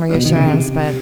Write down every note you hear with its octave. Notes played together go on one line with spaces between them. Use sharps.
B2
D#3
C#3
C3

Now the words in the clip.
reassurance. But